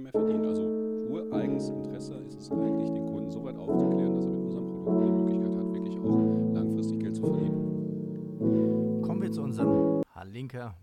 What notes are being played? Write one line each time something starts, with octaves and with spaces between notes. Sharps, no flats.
A3 D#4 A4
C#3 G#3 D#4 F#4
E3 A3 C#4
C#3 F#3 B3 E4 A4
F#3 A3 E4
A2 E3 B3
D#3 F#3 A3
A2 E3 B3 F#4 B4
E3 G#3 C#4 G#4 B4